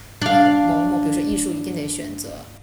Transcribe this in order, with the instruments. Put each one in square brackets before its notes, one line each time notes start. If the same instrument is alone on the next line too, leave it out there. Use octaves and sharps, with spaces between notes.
[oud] D4 F5